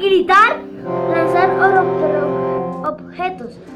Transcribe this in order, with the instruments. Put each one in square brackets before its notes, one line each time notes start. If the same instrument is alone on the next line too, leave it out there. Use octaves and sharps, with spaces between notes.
[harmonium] C3 F3 F#3 C4